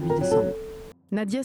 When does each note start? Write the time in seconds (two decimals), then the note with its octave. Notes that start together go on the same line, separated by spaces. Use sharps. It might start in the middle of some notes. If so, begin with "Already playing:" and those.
Already playing: F2
0.10 A#4
0.21 F#3
0.31 A4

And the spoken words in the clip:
8 décembre. Nadia